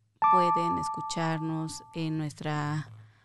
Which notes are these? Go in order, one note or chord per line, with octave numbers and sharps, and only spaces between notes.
A5 D6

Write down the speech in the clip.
pueden escucharnos en nuestra